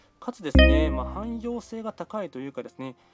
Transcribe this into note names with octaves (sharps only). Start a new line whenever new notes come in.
C2 D#5